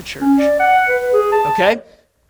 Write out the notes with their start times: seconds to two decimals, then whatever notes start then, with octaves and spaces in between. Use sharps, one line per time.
0.21 C#4
0.39 D5
0.60 F#5
0.89 B4
1.13 G#4
1.32 A5